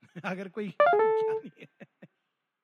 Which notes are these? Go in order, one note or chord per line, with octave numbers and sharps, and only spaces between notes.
D5
F5
G#4
A4